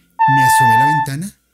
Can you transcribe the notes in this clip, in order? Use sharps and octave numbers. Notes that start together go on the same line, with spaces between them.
A5